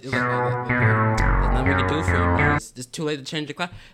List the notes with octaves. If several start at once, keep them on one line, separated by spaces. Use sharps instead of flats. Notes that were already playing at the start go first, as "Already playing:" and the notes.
B2
B2
A2
F#1
F#2
F2
D3